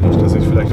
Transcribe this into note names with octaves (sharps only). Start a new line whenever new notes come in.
G1 F2 E3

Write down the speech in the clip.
nicht, dass ich vielleicht